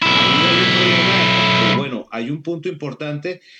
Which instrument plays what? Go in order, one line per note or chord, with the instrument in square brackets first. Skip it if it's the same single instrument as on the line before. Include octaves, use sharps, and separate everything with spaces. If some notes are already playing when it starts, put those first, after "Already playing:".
[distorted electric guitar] B1 E4